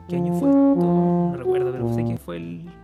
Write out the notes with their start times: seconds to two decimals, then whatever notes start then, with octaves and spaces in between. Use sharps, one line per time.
0.10 F3
0.42 C#4
0.76 F3
1.46 F#4
1.78 A#2